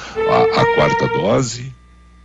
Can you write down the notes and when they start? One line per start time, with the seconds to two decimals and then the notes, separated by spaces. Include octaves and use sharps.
0.16 A4
0.56 A#4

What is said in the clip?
a, a quarta dose?